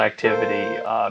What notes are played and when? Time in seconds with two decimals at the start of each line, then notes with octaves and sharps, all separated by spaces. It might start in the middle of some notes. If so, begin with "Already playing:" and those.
0.25 A#3 A4 C5